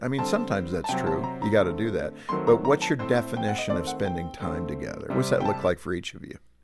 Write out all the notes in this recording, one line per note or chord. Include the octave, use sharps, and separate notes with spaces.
D3 G3 C4 A5
A5
C3 F#3 C4 G5
A5
A#5
A#5
D3 A3 C4
D#3 F#3 A3 C4 C6
A#5
A#5
A5
A2 A3 C4 C5
G5
F#5
D#5
D#3 A3 C4 D5
F#5
G5
D3 A3 C4
C3 G3 C4
G5
A5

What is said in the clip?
I mean, sometimes that's true. You got to do that. But what's your definition of spending time together? What's that look like for each of you?